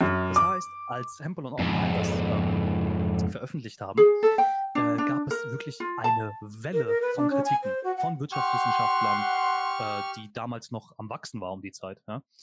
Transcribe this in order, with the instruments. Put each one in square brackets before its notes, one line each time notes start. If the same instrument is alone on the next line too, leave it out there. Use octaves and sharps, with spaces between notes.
[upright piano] F#2
D6
[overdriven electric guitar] F2 G#2
[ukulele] G#4
A4
G5
D4
D4
A#4
F4
A5
[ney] A#4
A#4
B4
D4
C#4
G#5
C5
F#4
F#5
[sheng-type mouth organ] G4 C#6 F6 [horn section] F#5 C6